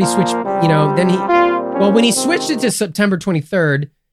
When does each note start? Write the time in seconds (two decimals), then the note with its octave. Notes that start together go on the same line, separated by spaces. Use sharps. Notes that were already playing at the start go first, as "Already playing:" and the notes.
Already playing: A#2 F3 A#3
0.43 C#2 C3 G3
1.28 A#2 G3 C4 F4
1.72 C#4
2.15 C#2 C3 D#3 C4